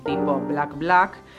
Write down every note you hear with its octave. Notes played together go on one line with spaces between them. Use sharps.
F#3 D4 G4 G#4 A#4